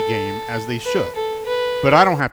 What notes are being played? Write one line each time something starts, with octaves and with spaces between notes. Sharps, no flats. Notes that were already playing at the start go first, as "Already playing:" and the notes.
Already playing: A4
B4
A4
B4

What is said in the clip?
game as they should, but I don't have